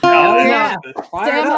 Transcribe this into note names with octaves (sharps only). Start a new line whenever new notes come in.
F4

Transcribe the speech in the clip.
Oh, Hell that's yeah, Sam up.